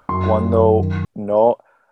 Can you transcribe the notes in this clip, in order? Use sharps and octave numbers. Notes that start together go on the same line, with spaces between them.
F#2 C6
F#2
F#2
F#2
D#3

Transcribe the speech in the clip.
cuando no,